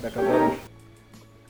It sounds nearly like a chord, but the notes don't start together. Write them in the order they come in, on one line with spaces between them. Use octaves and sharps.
G4 C#4 A3 D#4 A#4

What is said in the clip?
de acabarmos?